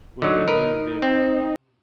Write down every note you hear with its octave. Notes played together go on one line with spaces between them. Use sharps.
D3 F#3 D#4
A#4 B4
C4